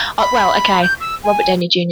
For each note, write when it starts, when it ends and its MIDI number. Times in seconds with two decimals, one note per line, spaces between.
0.20 0.82 83
0.82 0.94 91
1.01 1.15 88
1.24 1.52 80